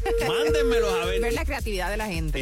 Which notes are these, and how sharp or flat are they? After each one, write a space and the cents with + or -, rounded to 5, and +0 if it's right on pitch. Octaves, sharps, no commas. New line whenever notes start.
A#4 -15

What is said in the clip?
Mándenmelos a ver. Ver la creatividad de la gente.